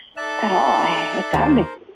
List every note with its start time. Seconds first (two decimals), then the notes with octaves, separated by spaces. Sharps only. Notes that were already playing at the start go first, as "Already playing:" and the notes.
0.17 D#4 A4 D5 E5 A5 F#6
1.34 D#2 A#4 C5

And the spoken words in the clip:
però è, è tardi.